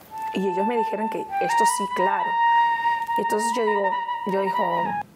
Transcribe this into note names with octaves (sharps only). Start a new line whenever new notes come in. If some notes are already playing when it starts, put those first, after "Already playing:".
A5
G5
A#5
B5
B5
A#5
A5
B5
A#5
A#5
A#5
A#5
B5
A#5
B5
A#5
B5
A#5
B5
A#5
B5
A#5
B5
A#5
B5
A#5
B5
A#5
G#5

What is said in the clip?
Y ellos me dijeron que esto sí, claro. Entonces yo digo, yo dijo,